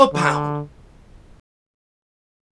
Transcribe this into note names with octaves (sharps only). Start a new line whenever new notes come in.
D3